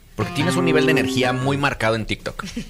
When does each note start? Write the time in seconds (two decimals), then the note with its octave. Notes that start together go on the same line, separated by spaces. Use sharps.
0.20 F3
0.40 C3
0.97 F#4
1.23 C#5
1.42 G2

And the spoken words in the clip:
Porque tienes un nivel de energía muy marcado en TikTok,